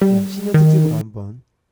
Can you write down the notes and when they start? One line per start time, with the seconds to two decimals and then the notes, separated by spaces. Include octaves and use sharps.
0.01 G3
0.54 D#3